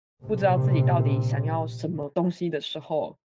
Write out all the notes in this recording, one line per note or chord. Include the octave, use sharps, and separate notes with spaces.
A#1 C3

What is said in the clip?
不知道自己到底想要什么东西的时候，